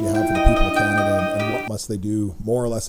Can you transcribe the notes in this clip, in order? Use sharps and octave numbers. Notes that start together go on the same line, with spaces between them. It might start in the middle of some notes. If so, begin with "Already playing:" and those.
Already playing: D#4 E4
G5
E4
D#5
D4
D#5
G5
D#5
D#5
G4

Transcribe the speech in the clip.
you have for the people of Canada, and, what must they do more or less